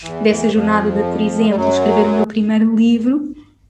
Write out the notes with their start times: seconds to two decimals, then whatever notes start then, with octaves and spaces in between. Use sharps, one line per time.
0.02 E2 E3
0.28 E2 E3
0.53 F2 F3
1.50 G3
1.56 F#2 F#3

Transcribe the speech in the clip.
dessa jornada de, por exemplo, escrever o meu primeiro livro.